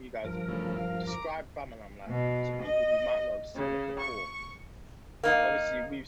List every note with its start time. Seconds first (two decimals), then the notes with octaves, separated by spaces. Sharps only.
0.25 G2 F3 A#4
0.48 C#3 E3 A3
0.76 F5
1.07 A#5 D6
2.07 B2
2.62 D#5
3.55 C#3
3.98 C#6
5.23 A#3 D#4